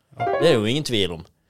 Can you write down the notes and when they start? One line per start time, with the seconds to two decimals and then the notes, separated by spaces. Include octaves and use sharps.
0.20 F5
0.26 G4
0.33 C#5
0.40 F4